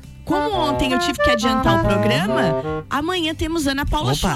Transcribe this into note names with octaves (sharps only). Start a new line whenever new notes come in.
D4
B2
F4
D5
C4
E4
G#3
C3
D#3